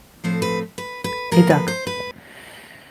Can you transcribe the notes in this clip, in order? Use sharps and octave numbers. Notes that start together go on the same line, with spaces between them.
A2 F3 A3 C4 C5
B4
B4
B4
A2 F3 A#3 A#4
B4
C5
B4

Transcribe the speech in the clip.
Итак,